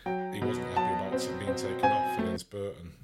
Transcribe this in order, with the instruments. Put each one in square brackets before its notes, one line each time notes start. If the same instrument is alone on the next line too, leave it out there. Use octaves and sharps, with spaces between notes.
[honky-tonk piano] F#3 [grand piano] G5
[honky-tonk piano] B2
[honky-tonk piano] F#3 [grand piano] A5
[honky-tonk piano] C4
C4
[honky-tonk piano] C4 [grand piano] G#5
[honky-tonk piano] A3